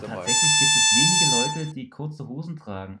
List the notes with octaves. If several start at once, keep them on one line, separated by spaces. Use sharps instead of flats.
A5